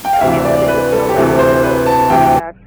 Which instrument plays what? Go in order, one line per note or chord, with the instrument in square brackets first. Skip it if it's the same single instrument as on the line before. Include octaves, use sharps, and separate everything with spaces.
[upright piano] G5
F5
D2 C3 E3 E5
D5
B4
A4
G4
D2 C3 E3 A4
C5
B4
A5
D2 C3 E3 G5